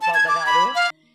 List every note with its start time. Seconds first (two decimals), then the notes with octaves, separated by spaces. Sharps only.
0.02 A5
0.14 G#6
0.28 D6
0.46 B5
0.75 F5